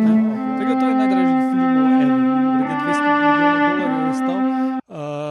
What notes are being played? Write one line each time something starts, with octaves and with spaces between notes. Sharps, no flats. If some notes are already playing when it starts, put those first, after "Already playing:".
Already playing: A3
C4
C4
D4
C4